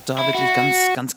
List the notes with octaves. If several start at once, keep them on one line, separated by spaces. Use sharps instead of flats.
E4
F#4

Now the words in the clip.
da wirklich ganz, ganz